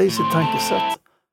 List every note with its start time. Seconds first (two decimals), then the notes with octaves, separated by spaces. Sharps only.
0.09 A2
0.16 C6
0.24 C4
0.40 A3 A5
0.56 C4
0.71 E4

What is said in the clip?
i sitt tankesätt.